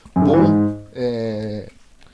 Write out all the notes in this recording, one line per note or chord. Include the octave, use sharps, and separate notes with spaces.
F#2
D3
G2
E3
G#2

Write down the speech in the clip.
bom é,